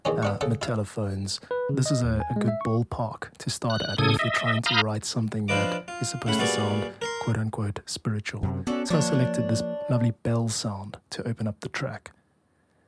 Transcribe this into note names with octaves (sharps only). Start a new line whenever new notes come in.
E2 D#3 C#4
B3 D4 C#6
C#3 A4 F#5
E4 F5
B4
C#3
D#5
D#2
G#5
G#3
E5
C#6
F#6
A2 C#3 A4 D#6 G#6
D#5 E5
F5 A#5 B5 D#6 F6 G6
F3 D4 F4 B4 D#5 D6
F4
A2 C#3 F#5 B5
A#2 G3 B3 F#4 G#4 D5
A#4 A#5 C6
F#2 C3
B3 C#4 F#4 A4 D5
F3 A#3 D4 C#5